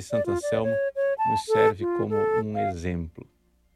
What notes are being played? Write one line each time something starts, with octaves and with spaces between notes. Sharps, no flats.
D5
F4
D5
C#5
C#5
A5
A4
F4
A4
F5